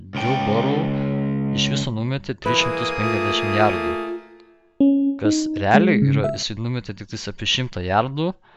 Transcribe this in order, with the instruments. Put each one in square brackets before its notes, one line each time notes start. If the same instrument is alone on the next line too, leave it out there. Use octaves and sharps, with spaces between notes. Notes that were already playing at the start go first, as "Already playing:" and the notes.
[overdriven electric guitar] C#2 G5
[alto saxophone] E3 [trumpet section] A#3 G#4 D#6 [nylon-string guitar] B4
[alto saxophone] A3 [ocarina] F4
[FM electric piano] C#4
D#4
G#3
C#3
E5